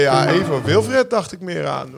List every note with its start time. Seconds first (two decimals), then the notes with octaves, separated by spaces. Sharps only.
0.11 D3 F4 C#7
0.27 C#4 D4 E4 C#5 D5
0.65 G#2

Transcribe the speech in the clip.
Ja, even Wilfred dacht ik meer aan.